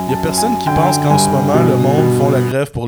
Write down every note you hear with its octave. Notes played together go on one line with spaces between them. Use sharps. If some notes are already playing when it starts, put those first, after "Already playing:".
Already playing: F#2 G#5
A5
F#2
G#5
D3 G5
G#5
G5
G2 G#5
B2
B2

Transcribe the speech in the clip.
Il y a personne qui pense qu'en ce moment, le monde font la grève pour